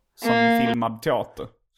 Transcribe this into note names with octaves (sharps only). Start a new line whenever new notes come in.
A#3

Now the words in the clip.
som filmad teater.